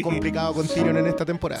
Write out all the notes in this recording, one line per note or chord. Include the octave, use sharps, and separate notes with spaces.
E4
E2 D#3 G#3 D#4
C#4
G#2 F#3 A#3 D#4 E4
C#5